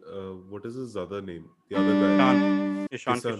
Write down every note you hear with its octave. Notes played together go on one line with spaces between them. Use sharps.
G3 D4